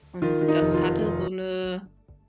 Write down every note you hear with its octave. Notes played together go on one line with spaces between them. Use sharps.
D#3 F4
D#3
D#4
F1
F4
F1
F1